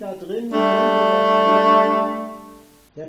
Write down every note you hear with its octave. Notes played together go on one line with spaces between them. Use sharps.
G3 A3 D4